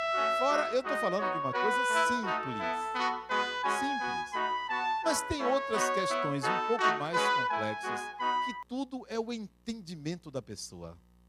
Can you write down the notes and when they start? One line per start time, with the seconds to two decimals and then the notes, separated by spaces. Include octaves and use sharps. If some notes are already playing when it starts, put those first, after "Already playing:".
Already playing: E5
0.13 A3 C#4 F#4
0.49 G#3 D#4 F#4
0.83 G#3 D#4 F#4 D#5
1.18 B3 D#4 F#4 C#5
1.53 B3 F#4 B4
1.88 A3 E4
2.23 A3 D#4 F#4 A4
2.58 B3 E4
2.93 B3 F#4
3.28 G#3 B3 F#4 B4
3.63 G#3 C#4 F#4 G#5
3.98 B3 F#4
4.33 A3 D#4 F#4 B5
4.68 B3 F#4 A5
5.03 G#3 C#4 E4 B4
5.38 A3 C#4 E4 C#5
5.72 B3 D#4 F#4
6.08 B3 E4
6.43 B3 D#4 F#4 A4
6.78 A3 D#4 F#4
7.13 G#3 C#4 F#4 B4
7.48 A3 E4 G#5
7.83 G#3 B3 F#4
8.18 B3 D#4 F#4 B5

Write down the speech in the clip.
Fora, eu estou falando de uma coisa simples. Simples. Mas tem outras questões um pouco mais complexas, que tudo é o entendimento da pessoa.